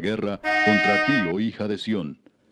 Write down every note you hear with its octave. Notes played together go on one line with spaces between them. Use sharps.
D#4 D#5 F#5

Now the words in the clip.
guerra contra ti, oh hija de Sión.